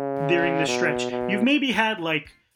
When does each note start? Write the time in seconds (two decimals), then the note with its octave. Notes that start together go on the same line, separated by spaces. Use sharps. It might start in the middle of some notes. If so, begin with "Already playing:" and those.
Already playing: C#3
0.68 B2
1.11 B2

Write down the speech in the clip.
during the stretch. You've maybe had like